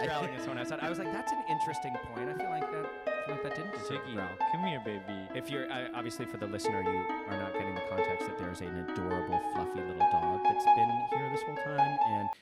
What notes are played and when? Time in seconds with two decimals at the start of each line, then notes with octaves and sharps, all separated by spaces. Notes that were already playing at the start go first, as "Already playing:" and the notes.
Already playing: A4
0.14 D#5
0.37 E4
0.60 E4
0.82 E4
1.05 A4
1.27 A5
1.50 A5
1.71 F#5
1.94 C5
2.17 F#4
2.39 F#5
2.61 G#4
2.84 C5
3.07 D#5
3.29 G#4
3.51 D#5
3.73 G#4
3.95 C5
4.18 C5
4.40 A5
4.63 E5
4.85 C5
5.08 E5
5.30 E4
5.52 E4
5.74 E4
5.96 E4
6.19 E4
6.42 E4
6.64 A4
6.86 A4
7.09 D#4
7.31 C#5
7.54 A4
7.76 C#5
7.98 A4
8.21 D#4
8.43 D#4
8.66 F#4
8.88 D#4
9.11 A4
9.32 G#5
9.55 F#4
9.77 C5
10.00 G#5
10.22 F#4
10.45 G#5
10.67 G#5
10.89 G#5
11.12 A4
11.34 A4
11.56 C#5
11.78 G#5
12.01 A5